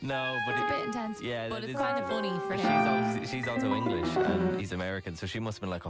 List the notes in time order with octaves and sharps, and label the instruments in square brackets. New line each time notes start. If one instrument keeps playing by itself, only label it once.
[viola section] G#5
G#4
[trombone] C#4
[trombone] G4 [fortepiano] C5
[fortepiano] A#1 A2 [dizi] G5
[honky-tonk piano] B6
C4
B5
F4
E2
F#4
G3
F#3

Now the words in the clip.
No, but It's a bit intense, Yeah, but it's kind of funny for But him. She's obviously she's also English and he's American, so she must have been like, oh,